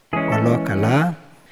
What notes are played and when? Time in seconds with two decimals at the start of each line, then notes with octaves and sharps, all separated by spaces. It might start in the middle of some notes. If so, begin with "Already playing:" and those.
0.13 E3 G#3 C#4 G#4
0.32 A4